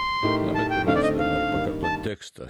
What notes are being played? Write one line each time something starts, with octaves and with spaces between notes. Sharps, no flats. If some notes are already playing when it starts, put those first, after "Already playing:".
Already playing: C6
A2 A3 D#4 G4 A#4
A5
G5
D3 A3 C4 D#4 A4 F5
D5
D#5
F5
G2 D#3 G3 A#3
A5